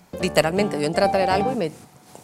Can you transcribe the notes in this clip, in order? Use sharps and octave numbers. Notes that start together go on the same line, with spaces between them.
C5
D2 D5
D3 G3
D2 F5
G5
F5
G5
D3 G3 F5
G5